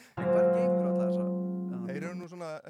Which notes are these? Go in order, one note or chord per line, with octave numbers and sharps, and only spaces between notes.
F#3 G#3 A#3 C4 F4 C5